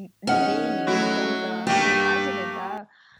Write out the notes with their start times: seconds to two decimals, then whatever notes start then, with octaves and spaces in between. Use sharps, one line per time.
0.27 E2 C#4 D#4 F#5 F6
0.87 F#3 A3 E4 F#4
1.67 G2 A3 A#3 G4